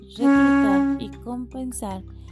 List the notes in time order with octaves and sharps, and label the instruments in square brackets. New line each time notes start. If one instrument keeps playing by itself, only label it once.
[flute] C#4